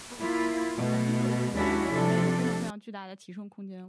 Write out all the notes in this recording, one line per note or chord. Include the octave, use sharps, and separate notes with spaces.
A#3 E4 F4
B2 A3
D#2 G#3 C#4 D4 E4 F#4
C3 F3 D4 A4